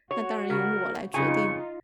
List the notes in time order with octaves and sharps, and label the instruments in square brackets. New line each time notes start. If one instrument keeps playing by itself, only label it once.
[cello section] F#4 [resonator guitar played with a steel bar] C#5
[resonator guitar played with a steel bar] C#3 [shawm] A#4
[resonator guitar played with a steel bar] F2 C#3 G#5 [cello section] D#4 F4 [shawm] C#6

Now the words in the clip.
那当然由我来决定